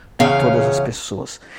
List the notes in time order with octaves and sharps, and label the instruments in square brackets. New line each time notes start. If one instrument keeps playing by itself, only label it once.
[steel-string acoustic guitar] E2 C#3 C#4 F5